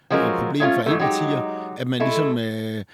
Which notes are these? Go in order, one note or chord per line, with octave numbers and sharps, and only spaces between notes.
F3 F#3 G#3 C#4 A#4
G#3 A3 C#4 D#4 F4
G#2 E3 A3
F#3 G#3 D#4 G4
G#3 A3 E4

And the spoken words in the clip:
Øh, problem for alle partier, at man ligesom, øh,